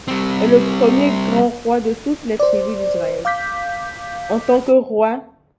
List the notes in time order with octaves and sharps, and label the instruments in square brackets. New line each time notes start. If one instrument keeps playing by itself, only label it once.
[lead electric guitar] G3 C4
[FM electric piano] C5 D5
F5 D6 G6 B6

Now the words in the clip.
et le premier grand roi de toutes les tribus d'Israël. En tant que roi,